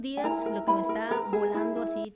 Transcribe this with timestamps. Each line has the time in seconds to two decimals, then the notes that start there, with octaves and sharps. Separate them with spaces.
0.17 G#5
0.24 E4 A#4 A#5
0.46 A#4
0.67 E4 B4 B5
0.89 A#4
1.11 A#4 B4 A#5
1.33 G#4
1.54 E4
1.76 E4